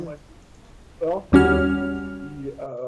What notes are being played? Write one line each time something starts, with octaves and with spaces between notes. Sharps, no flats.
D#2 G3 C#4 F#4 F6